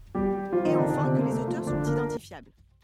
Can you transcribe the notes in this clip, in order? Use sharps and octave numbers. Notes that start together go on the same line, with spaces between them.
G3 G4
F3 F4
D#3 D#4
C4
D3 D4
D3 D4
C3 C4
A#3
A3
F3 F4
D3 D4
A#3 A#4
A#4